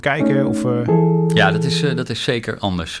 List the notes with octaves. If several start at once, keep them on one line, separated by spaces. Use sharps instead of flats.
A3 C#4 D#4
E3 F3 G#4 A4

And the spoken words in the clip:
kijken? Of, ja, dat is, uh, dat is zeker anders.